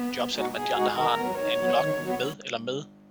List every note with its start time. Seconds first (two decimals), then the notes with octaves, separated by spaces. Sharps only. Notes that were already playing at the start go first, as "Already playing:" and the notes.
Already playing: B3
0.12 B2
0.33 G#3 D#4 F#4
0.55 B2 G#4
0.76 G#3 D#4 F#4
0.96 D#3 A#4
1.17 F#3 B3
1.38 D#3 C#5
1.59 F#3 B3
1.80 D#3
2.01 F#3 B3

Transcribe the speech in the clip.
job, selvom at de andre har en Andrew Luck med eller med